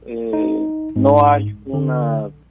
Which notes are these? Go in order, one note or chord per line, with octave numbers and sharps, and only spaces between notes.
D#4
G#2
D3